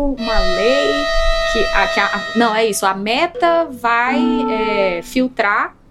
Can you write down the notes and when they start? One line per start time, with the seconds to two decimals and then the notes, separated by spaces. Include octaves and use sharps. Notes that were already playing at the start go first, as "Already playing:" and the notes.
0.20 D#5 E5
3.35 B4
4.08 B3 C#4 A4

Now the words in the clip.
uma lei que, a, que a, não é isso, a meta vai é, filtrar